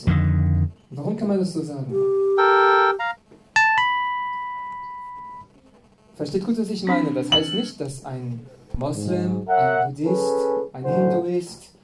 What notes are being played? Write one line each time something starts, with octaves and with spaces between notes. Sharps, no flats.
F2 D3 D#3
G4
A4 A#4 G5
F5 A#5
A5
B5
C4 D4
F#7
G#2
A#4 C#5 E5 F#5
C#4 G#4 A4 B4
F#2 A2 D3 C5 F#5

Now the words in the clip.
so? Warum kann man das so sagen? Versteht gut, was ich meine. Das heißt nicht, dass ein Moslem, ein Buddhist, ein Hinduist,